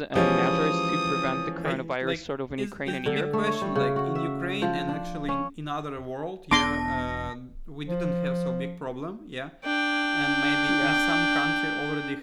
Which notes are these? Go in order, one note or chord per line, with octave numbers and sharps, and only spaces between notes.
E3 F3 G#3 C#4 G4 D#6
G5
D3
A3
C#5
G3
C#3
F#4
E5
F3
D4
C#4
E1 B3 D4 A5 C6 D6 A#6
F3
D4 G5